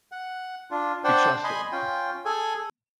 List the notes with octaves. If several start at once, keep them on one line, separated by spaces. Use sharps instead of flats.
F#5
D4 F4
D4 C5 D5 F#5 G5
D#5 G#5 B5 C6
C#4 F4 G5
G#4 A4 G#5